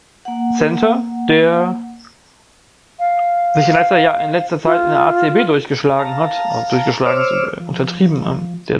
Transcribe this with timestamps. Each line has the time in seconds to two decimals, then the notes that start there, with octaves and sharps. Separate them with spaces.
0.25 A#3 F#5
2.99 F5
4.65 F4
5.99 F5 A5 A#5
7.06 C5 C#5 D6 E6 F6
7.60 F3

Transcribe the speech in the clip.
Center, der sich in letzter, Jahr, in letzter Zeit in der ACB durchgeschlagen hat, also durchgeschlagen ist untertrieben, ähm, der